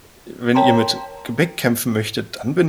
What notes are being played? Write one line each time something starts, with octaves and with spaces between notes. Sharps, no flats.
A#4 C#5 G5 A5 A#5 C6